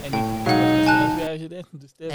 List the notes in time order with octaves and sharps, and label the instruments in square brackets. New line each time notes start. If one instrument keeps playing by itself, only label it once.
[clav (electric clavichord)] A2 [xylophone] G5
[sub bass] B2 [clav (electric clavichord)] F#3 G#3 [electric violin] D#4 [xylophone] F5 F#5
[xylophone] G#5 A5 F#6